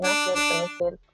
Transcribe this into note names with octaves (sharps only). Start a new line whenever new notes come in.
D4
D4